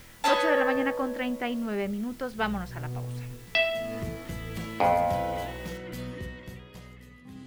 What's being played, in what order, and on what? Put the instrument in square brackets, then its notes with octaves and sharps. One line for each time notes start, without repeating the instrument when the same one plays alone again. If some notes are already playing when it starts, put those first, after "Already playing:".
[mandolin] D#4 B4 C#5 A5
[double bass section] B1
B2
[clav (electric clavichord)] E5
F2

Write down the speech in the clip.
8 de la mañana con 39 minutos, vámonos a la pausa.